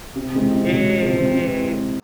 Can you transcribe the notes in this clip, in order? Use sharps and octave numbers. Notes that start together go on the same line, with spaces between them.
C3
E3 G#3 C4
C3
E3 G#3 C4
C3
E3 G#3 C4
C3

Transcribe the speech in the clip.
Eh,